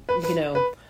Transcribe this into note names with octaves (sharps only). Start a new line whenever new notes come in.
B4
B4
B4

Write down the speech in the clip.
you know